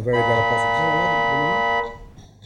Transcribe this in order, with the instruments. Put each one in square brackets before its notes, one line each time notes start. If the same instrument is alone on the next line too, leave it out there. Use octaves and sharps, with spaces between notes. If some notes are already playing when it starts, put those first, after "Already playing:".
[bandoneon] A#2 B5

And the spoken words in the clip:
very great apostle. Does anyone know? Remember?